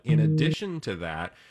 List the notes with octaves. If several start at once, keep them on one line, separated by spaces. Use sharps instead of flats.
D#3